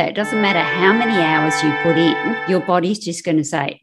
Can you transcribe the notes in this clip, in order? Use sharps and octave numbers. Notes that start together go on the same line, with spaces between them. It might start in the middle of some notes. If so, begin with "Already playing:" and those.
D3 A4 B4 G5